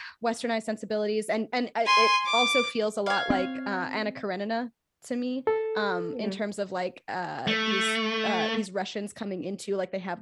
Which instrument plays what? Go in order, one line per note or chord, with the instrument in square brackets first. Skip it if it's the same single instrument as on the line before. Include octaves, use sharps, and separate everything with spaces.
[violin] G#5 C6
D6
[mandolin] C#5 F5
[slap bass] C4
[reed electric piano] A4
[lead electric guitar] A3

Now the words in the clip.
westernized sensibilities and and it also feels a lot like uh anna karenina to me um in terms of like uh these uh these russians coming into like they have